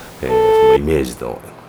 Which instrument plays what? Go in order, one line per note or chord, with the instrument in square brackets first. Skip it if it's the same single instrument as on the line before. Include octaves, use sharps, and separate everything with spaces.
[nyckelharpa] A4